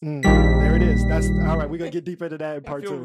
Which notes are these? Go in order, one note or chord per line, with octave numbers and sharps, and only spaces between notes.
A#1 D#3 G3 B6